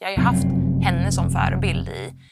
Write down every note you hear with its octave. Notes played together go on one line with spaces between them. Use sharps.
F1 F#2 F#3 C4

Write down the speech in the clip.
jag har haft henne som förebild i,